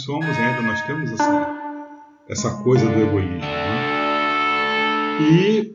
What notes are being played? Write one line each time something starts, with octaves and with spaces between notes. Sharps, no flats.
D#4 G#6
D4
G#3
D3 F5 C#7
D4 F#4 A4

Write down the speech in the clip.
somos ainda, nós temos essa, essa coisa do egoísmo. Né? E